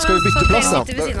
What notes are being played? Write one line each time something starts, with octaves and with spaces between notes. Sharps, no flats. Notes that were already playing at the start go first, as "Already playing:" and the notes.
E6
F#2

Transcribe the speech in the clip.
Skal vi bytte plass, da?